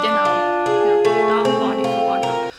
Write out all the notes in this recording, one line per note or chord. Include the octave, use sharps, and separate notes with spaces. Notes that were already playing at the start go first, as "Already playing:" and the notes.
Already playing: D4
F4
G#4
A3
C4
F4
A#4